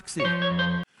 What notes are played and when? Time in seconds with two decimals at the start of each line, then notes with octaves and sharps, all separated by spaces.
0.20 C#5
0.24 F3 C5
0.42 C#5
0.50 F2
0.59 C5